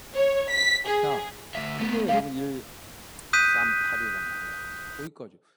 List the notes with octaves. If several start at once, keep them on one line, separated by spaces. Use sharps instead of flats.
C#5
B6
G#4
D2 E5
A3 B3
G3 G#3 F5
D#6 F#6 G6 B6 D#7